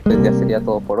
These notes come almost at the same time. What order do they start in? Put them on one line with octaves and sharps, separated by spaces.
G#3 A#3 G3 C3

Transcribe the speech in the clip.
pues ya sería todo por